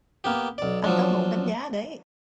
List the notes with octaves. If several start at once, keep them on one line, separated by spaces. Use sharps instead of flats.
A#3 B3 G4
B1 D5
F3 F#3 D4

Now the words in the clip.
Anh Tố Hữu đánh giá đấy,